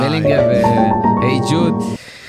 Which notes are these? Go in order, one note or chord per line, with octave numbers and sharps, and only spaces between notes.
A#2 C#5
E5
D5
G3 A#3
A5
A#2 G5
A5
G3 A#3 A#5
C#6
A#2
G3 A#3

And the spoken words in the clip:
בלינגה והי ג'וד.